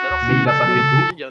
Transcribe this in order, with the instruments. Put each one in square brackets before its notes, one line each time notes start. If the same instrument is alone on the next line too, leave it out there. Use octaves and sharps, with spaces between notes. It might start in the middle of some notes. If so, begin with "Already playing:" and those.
Already playing: [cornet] F#4
[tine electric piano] D2
D3 A3 C#4 E4
[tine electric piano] C#3 [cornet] A4
[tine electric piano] F#3 B3 F#4
C#3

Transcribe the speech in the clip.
Mais il a c'est pas fait le tour.